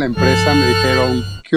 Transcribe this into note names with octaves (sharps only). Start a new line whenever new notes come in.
B1 G2 F3 A4 F6 F#6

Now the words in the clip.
la empresa, me dijeron, ¿qué